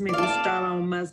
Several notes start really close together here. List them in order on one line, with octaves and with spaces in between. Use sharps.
D5 F5 A5 D6